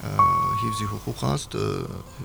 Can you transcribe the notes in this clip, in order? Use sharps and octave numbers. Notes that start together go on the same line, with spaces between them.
C#6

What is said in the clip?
ҳифзи ҳуқуқ аст